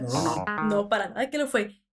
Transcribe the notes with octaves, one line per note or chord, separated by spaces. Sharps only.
F#2
A#2
F#2
G#3
D#3